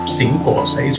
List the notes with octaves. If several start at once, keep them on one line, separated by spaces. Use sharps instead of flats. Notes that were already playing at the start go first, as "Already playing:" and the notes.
Already playing: F2 A5
D3 F3
F2
D3 F3
F2 B5
D3 F3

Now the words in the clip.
cinco o seis